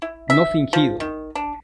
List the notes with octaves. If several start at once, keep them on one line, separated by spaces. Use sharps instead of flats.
E4
E5
F3
D#3
D4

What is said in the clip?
no fingido.